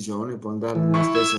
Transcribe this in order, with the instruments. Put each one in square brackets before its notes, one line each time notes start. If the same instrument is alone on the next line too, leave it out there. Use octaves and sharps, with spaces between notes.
[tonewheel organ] E3
[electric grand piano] E4 C#6
[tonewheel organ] E6 G#6